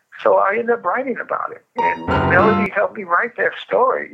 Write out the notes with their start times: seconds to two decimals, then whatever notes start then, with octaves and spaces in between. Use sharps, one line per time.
1.78 A#5
2.07 F#1 F#2 C3 B4 F6
2.38 G2 F4 E6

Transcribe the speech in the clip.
So I ended up writing about it. And Melody helped me write that story.